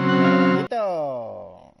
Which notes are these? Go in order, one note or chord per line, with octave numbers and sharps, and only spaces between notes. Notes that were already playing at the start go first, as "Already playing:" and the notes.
Already playing: C#3 F#3 C4
F#5
F5
F5